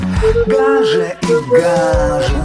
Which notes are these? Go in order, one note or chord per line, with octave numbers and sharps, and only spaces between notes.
A4
A#4
A4
A#4
B4
C5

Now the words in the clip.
гаже и гаже